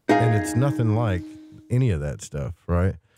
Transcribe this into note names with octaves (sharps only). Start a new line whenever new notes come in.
D#4 G#4 F5